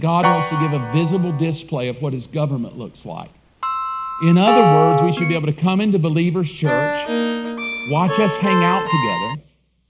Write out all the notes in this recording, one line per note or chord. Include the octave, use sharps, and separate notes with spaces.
B4 D5 F#5 G5 A#5 C#6
C6 E6
G#4 F5 G#5 C#6 E6
B3 C#7
D4
A#3 D#4
D6
A4 C#5
A4 C5
A#5 C6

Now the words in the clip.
God wants to give a visible display of what his government looks like. In other words, we should be able to come into believers' church, watch us hang out together,